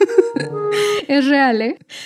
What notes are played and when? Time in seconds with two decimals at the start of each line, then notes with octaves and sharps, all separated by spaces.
0.07 A#4
0.37 D3
0.52 G#4